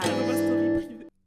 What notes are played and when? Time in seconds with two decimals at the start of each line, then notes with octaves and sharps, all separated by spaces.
0.02 G#2 E3 D4